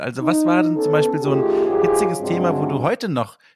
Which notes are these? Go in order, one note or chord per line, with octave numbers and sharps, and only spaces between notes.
D#4
B3 C#4 A4
D#3 A3 C#4 F4 G4 G#4
G#2 F#3 F4 G4 G#4
G2 C3 F#3 G#3 C4 D4